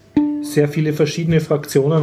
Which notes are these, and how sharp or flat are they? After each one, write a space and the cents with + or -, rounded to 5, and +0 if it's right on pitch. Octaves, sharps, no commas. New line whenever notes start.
D4 +10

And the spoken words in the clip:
sehr viele verschiedene Fraktionen.